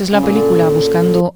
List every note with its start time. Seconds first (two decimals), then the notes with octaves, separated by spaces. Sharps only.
0.12 C#3
0.23 A#2
0.35 D3